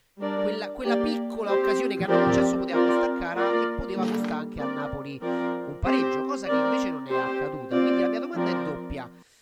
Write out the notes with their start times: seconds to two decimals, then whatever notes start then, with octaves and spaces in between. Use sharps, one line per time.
0.20 G3 D4 A#4 D5
0.83 A#3 G4 D5
1.45 C4 G4 C5
2.08 F3 C4 G4 A#4 D5
2.71 C4 F4 A#4 D5
3.34 A#3 F4 A#4 D5
3.96 D3 G3 A#3
4.58 C4 A#4 D5
5.21 F3 C4 A#4 D5
5.84 C4 G4 C5
6.47 C4 A#4 D5
7.10 C4 G4 C5
7.71 C4 F4 D5
8.34 F3 C4 A#4 D5